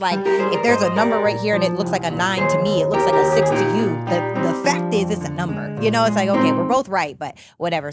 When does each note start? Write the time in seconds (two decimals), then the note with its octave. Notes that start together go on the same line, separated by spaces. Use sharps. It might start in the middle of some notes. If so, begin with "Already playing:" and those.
0.11 G3
0.26 G4 A#4
0.39 G3 G#4 C5
0.54 A#4 D5
0.67 G#2 C5 D#5
0.82 C5 D#5
0.96 G3 A#4 D5
1.10 A#4 D5
1.25 A#2
1.53 F3
1.81 C2
2.09 A#2
2.37 D#2 G#4 C5
2.66 D#2
2.94 D#2 G4 A#4
3.13 G4 A#4
3.22 D#2
3.32 G4
3.42 G#4
3.50 A#2 D#4 G4
3.79 A#2
4.07 G3 D#4 G4
4.35 G3 C4 D#4
4.64 F3 D4
4.92 F2
5.21 D3
5.49 G#3
5.77 A#2
6.05 G#3
6.34 A#2 C4 D#4